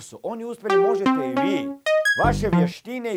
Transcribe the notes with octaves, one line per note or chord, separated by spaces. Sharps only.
G4
C4
C#4
D#5
G#6
G1
F3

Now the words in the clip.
su oni uspjeli, možete i vi. Vaše vještine